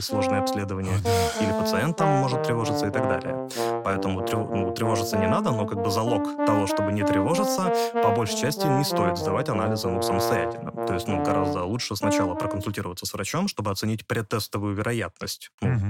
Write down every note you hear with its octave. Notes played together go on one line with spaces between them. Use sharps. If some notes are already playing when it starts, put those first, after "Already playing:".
C4
A#3
A3
G3
D#3
D3
C3
C3
A#2
G2
A#2
A#2
A#2
A3
A3
A#3
D4
D4
D#4
D4
C4
A#3
A#3
A3
G3
F3
D#3
A2
A#2
A#2
D3
D4
D#4